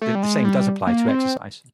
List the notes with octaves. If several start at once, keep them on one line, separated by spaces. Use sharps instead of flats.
A3
G3
G#3
G3
A#3
C4